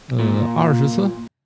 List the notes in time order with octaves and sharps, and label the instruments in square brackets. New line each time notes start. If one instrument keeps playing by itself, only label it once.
[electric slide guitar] A#2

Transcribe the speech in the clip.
呃，二十次，